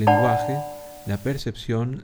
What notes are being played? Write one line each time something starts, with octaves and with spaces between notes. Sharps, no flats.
D4 D5 F#5 A5 B5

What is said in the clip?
lenguaje, la percepción,